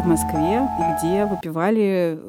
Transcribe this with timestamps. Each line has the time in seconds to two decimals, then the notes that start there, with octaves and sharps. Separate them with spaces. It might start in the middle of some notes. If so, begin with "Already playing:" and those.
Already playing: E2 D#3 A3 F#5 A5
0.35 E5 G#5
0.81 E5 G#5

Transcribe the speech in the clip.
в Москве, и где выпивали